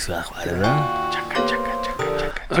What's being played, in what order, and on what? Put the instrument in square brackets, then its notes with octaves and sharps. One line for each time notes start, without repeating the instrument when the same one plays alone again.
[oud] D#2 F4 [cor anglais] F#4 [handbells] D5 G5 G#5
[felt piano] A#3 B3 G4 [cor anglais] C5 [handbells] C#5 F5 D6
[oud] D3 F3 G4 [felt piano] A#4 [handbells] D#6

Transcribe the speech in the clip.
Ciudad Juárez, ¿verdad? Chaca, chaca, chaca, chaca.